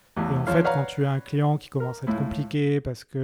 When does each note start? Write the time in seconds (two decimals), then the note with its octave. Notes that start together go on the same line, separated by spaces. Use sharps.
0.16 A1 E2 E3
0.47 E2 F3 C#5 F5
0.64 B4 C#5 D5 F5 F#5 A#5
1.80 A#4
2.07 C#2 A2 E4